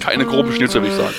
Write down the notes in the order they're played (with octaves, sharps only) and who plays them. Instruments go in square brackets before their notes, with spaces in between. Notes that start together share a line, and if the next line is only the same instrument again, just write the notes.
[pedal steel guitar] A#3
G3